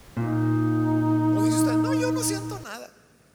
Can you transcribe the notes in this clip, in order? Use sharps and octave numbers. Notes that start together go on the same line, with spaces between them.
A#2 D#4